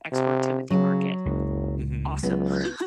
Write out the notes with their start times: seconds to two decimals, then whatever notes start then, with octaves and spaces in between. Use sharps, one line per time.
0.12 C3
0.70 C#3 F#3
1.26 F#1 C#2
2.23 C#2 F#3 B3